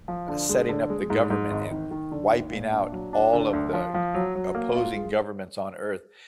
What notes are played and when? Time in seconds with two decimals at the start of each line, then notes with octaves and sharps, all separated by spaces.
0.08 F3
0.29 D3
0.49 G#3
0.69 D3
0.90 G#3
1.10 G#2
1.30 G#2
1.51 G#1
1.71 D#3
1.91 D#3
2.12 D3
2.32 D#2
2.52 A#2
2.73 D4
2.92 F#3
3.13 D4
3.33 D3
3.53 D2
3.73 F3
3.94 F3
4.14 F#3
4.35 F#3
4.55 A#3
4.75 F4
4.96 G#3